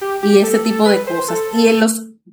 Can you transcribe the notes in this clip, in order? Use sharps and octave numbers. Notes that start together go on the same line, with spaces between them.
G4
G4
A4
A4
B4
C5
A4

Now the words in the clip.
y ese tipo de cosas. Y en los